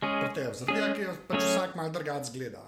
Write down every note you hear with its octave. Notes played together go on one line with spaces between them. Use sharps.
G#3 C#4 G#4
G#3 C#4 G#4
F#3 A3 C#4 G#4 C#5